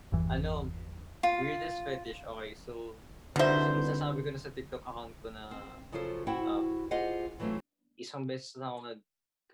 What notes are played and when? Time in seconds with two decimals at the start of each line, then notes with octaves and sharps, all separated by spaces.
0.12 G1 E2 E3
1.23 F4
3.36 C2 B2 D3 D4 D#4 B4 C5 E5
5.51 C4
5.92 C#3 F3 F#3 F4 A4 C5
6.27 E4 F#4 C5 F#5 G5
6.91 F4 G4 G#4 C5 D#5 F#5
7.39 E3 F#3 A3 C4 F4